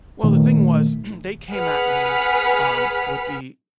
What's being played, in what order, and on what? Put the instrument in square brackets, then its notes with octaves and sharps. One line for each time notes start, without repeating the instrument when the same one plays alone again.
[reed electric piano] A#2 D#3 A3
[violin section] G#4 B4 F#5 F6 B6